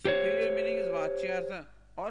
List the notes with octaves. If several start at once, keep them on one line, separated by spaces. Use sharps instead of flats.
G4 C5 C#5